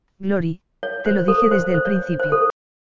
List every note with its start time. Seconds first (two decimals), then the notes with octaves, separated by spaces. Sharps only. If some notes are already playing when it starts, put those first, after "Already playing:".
0.83 C#5
1.06 C5
1.28 A4
1.51 C5
1.74 C5
1.85 C#5
2.19 C5
2.32 A4